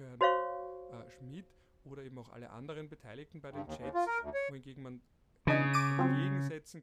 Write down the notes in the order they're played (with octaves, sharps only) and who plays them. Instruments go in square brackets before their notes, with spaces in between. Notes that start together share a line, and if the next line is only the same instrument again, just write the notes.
[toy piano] F#4 C5 C#5 F5 C#6
[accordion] G2
D#2
D#2
F4
A#4
D2
C#5
[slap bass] C#3 [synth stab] E3 D4 D#5
[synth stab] D6 D7 D#7
F3 F#3 C4